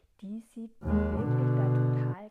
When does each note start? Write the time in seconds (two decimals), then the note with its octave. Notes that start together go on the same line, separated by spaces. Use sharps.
0.83 D#2 G#3
1.20 B2 D3